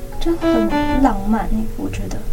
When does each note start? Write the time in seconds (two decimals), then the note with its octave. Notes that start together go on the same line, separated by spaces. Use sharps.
0.41 E4
0.71 D4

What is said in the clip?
就很浪漫，我觉得。